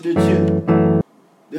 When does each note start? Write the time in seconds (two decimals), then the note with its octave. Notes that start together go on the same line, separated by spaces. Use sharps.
0.16 F#2 E3 A3
0.68 F#2 E3 A3